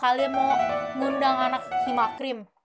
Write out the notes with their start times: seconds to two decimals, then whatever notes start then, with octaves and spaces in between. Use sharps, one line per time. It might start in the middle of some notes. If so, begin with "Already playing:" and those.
0.19 E5
0.34 G5
0.50 F#5
0.59 E5
0.69 D5
1.02 C#5
1.10 D5
1.25 E5
1.41 E5
1.71 F#5
1.86 G5
2.03 A5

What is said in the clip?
kalian mau ngundang anak Himakrim?